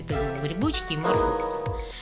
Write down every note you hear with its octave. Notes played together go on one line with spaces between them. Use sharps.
G4 A4 E5 F5
F#4
D#3 E3 F#3 G#3 A#3 B3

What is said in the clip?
Это грибочки и морковки.